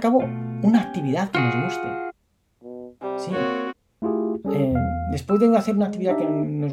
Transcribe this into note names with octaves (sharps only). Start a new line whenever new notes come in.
B2 A3 F4
B3 C#4 G4 G5 G#5
F4 F#4 G#4
B2
C3 G3
A#3 C4 F#4 C#5
A3 E4 F4 G4 G#4
G3 C#4 G#4 A4
E2 F5
E6
G#3
D4 D#4 G4 E5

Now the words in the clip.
cabo una actividad que nos guste. Sí. Eh, después de hacer una actividad que nos